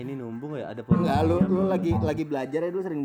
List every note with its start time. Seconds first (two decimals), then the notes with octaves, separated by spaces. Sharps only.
0.91 F3 G#3 A#3
1.15 F#2
1.40 F#3 G3 C#4
1.90 F#2 A2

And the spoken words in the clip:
ini numbuh nggak ya ada paru Enggak, lu lu lagi lagi belajar ya dulu sering